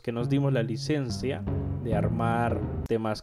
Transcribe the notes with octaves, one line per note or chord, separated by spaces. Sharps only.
C#3
G2
C#2 F#2 C#3
D2 A2 E3 G#3
G#1 F2 G#2
F#1 D#2 C3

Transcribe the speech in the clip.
que nos dimos la licencia de armar temas